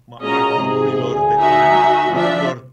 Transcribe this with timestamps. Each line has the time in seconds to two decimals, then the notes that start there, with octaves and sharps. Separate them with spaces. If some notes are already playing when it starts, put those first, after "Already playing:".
0.21 A#2 G#3 C#4 F#4 D#5 A#5
0.57 G#2 C3 E3 G#4
1.10 D2 G#5
1.39 D#4 F#4 E5
2.14 F3 D4 E5